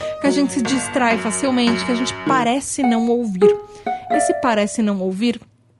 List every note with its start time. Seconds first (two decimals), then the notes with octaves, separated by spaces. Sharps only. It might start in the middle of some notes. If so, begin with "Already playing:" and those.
0.01 D#5
0.26 F#3
0.65 G1
1.11 F#2
1.67 F#2
2.26 D#3
2.83 F#5
3.41 G#4
3.86 F#5
4.10 D5 E5 F5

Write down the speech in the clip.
que a gente se distrai facilmente, que a gente parece não ouvir. Esse parece não ouvir